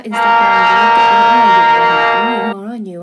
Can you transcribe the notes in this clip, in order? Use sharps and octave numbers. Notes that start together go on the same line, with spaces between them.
B2 A#3 A#5